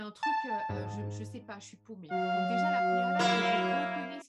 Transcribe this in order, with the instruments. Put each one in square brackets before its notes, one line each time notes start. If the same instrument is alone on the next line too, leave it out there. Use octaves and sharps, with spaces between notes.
[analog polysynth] A5
G#2
[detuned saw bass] F#3 [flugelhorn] F5
[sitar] A#3 E4